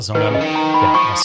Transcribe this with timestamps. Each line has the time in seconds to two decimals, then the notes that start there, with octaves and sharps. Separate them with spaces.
0.15 D#3 B4
0.28 C#3
0.35 D#5
0.41 D#3
0.55 A#5
0.74 B5
0.85 B5
0.94 F3 C#6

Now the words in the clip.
sondern ja, was